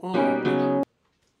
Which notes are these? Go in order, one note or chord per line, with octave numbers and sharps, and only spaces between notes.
B2 G3 A#3 C#4 D#4
C#3 F#3 B3 C#4 D#4